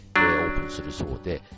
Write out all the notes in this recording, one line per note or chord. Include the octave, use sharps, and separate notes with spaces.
F#3 D4